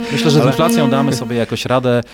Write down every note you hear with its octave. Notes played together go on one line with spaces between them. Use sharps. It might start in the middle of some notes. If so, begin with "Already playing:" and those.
Already playing: A#3
A#3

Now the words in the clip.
Myślę, że Ale... z inflacją damy sobie jakoś radę.